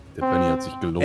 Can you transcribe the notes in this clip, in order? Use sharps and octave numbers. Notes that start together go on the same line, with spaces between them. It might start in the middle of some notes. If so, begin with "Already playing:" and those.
C4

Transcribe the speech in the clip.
Der Benny hat sich gelohnt.